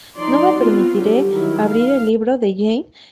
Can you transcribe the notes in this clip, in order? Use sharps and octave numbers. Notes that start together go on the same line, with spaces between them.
F3 D#4 D5 C6
B3 C4 F4 F#4
D3 F#3 G3 G4
D#3 F#3 E4
F5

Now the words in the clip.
No me permitiré abrir el libro de Jane